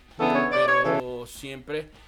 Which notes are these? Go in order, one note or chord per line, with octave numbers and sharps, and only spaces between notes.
C#3 E3 B3 D4 A4
C#5
D5
C#5
C#3 E3 A4